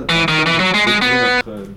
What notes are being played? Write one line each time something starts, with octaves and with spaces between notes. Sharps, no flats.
E3
D#3
E3
F#3
G#3
G#3
B3